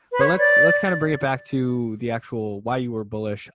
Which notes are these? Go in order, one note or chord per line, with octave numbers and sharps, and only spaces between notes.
B4
C#5
D5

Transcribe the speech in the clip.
But let's let's kind of bring it back to the actual why you were bullish,